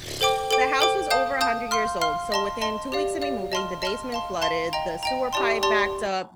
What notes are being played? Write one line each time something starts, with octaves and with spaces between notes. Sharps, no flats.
A4 C5 G5 D6
A4 C5 G5 D6
A4 C5 G5 D6
F5 A5 D#6 G6
F5 A5 D#6 G6
F5 C6 F6
F5 C6 F6
D#5 A5 C6
D#5 A5 C6
G4 D5 F5
G4 D5 F5
D#5 A5 C6 F6
D#5 A5 C6 F6
F5 A5 C6
F5 A5 C6
D#5 G5 A#5
D#5 G5 A#5
G4 D5 A5 C6
G4 D5 A5 C6